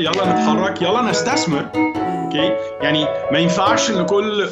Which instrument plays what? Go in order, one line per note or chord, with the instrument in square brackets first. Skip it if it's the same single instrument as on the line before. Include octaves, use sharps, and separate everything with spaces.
[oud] C#4
B3
[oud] F#3 A3 [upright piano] D#4 F#4
[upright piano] A4
E4 G#4
F#4 A4
[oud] G#3 B3
B3 D#4
A3 C#4
B3 D#4
[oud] C#4 E4 [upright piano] F#4 A4
[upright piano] A4 C#5
B4 D#5
C#5 E5
C#5 E5
B4 D#5
[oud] C#4 E4 [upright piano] C#5 E5
[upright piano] B4 D#5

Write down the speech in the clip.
يلا نتحرك يلا نستثمر. okay يعني ما ينفعش إن كل